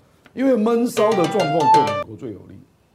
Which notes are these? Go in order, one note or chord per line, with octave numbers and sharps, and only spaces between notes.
G#3
G4
G3
F5
A5
D3
D5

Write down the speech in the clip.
因为闷烧的状况对美国最有利，